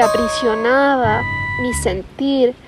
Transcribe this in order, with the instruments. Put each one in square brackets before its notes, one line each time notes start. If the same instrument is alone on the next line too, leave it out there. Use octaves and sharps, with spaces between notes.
[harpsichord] D#4 C6 [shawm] C#5
[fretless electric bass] F#1 G#2 C#3 [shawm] B5
[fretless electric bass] C#2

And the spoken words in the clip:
aprisionaba mi sentir,